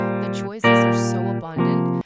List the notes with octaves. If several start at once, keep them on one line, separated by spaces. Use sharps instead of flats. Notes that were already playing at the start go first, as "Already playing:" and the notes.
Already playing: A#2 G3 A#3 C5
A#2 G3 A#3 A#4 D5
C3 F3 A#3